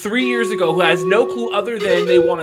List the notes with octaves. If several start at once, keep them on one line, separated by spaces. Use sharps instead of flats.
F#4
G#4
B4
G#4
B4